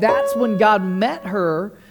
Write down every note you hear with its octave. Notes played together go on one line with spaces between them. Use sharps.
C#5